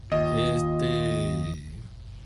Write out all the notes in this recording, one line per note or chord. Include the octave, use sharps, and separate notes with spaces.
D#2 F4 D#5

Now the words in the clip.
Este